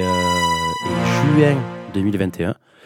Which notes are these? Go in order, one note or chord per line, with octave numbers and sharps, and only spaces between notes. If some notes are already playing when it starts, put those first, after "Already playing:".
Already playing: B5
A#2 F3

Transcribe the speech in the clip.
et juin 2021.